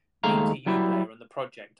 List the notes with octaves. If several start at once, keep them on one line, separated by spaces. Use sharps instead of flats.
D#2 G#3 A3 F5 A#5
F#3 G3 E4